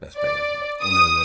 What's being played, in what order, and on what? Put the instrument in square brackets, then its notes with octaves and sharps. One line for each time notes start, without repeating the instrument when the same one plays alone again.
[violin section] D5
D#6